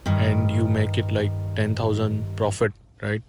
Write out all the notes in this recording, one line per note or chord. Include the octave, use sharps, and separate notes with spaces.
G2 D#3